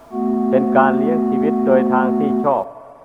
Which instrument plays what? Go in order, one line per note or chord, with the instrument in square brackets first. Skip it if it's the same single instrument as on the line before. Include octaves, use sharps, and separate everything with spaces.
[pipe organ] A3 B3 F#4